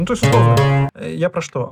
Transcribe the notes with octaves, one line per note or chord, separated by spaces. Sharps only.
C#3
A#2
C#3